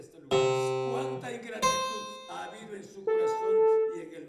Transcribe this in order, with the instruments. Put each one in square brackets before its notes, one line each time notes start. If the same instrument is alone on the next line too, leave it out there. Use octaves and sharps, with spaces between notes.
[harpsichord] C3
C5
[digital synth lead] A4